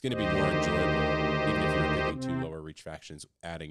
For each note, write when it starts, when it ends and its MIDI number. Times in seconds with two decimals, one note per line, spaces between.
0.10 2.09 38
0.10 2.09 51
0.10 2.09 67
0.10 2.09 72
0.10 2.09 75
2.10 2.42 48
2.10 2.42 60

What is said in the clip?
going to be more enjoyable even if you are picking two lower reach factions, adding